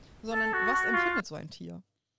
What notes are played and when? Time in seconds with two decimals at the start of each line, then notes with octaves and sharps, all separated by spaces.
0.33 A4
0.53 F#4
0.74 F#4
0.94 F4